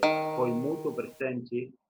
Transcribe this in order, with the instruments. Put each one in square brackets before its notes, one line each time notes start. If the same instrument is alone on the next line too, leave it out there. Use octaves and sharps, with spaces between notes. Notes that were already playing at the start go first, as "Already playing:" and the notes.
[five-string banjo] D#3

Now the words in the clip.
foi muito presente